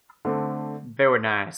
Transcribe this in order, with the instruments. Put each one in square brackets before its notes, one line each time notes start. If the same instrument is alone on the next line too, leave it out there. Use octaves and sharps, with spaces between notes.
[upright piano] D3 A3 C4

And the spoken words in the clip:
very nice.